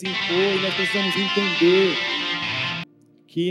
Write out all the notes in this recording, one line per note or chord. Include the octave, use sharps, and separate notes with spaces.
C4
A3
G3
F3
D3
F3
D3
F3
A3
C4
C4
F4
D4
G3
F3
D3
F3
G3
C4
F3
A2
C3
F3